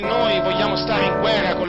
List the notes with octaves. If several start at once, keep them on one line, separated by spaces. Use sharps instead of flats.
E2 D3 F#3 A3 C5 E5
E2 D3 F#3 A3
E2 D3 F#3 A3 B4 D5
D3 F#3 A3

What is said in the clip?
noi vogliamo stare in guerra con